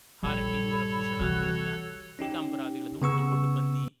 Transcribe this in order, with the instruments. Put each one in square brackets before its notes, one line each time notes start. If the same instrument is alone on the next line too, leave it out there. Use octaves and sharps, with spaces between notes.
[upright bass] A#1 G2 [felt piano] G3 [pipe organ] A4 C#5 [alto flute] B5
[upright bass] C3 E3 [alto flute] F#4
[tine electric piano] C#4 D#4 G4
C#3 B3 C#6 E6